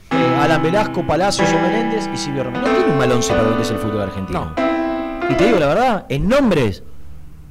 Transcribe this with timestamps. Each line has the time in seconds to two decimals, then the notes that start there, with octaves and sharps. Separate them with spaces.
0.11 C3 E3
1.39 E3 G3
2.55 B3
2.66 A3 C4
3.30 B3 D4
4.57 C4 E4
5.22 F4
5.30 E4
5.39 D4 F4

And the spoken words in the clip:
Alan Velasco, Palacios o Menéndez y Silvio Romero. No tiene un mal 11 para lo que es el fútbol argentino. No. Y te digo la verdad, en nombres,